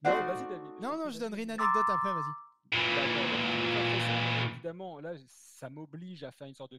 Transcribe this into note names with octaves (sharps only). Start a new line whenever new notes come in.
A3 D#4 F#4 C5 D5 F#5
A#5 C6 D6 E6 A6
A#2 E3